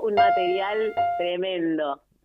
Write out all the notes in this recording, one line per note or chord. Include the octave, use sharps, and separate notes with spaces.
F5
F5